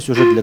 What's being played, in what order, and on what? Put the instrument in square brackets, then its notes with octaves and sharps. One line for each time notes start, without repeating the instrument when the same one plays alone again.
[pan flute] F4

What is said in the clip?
сюжет для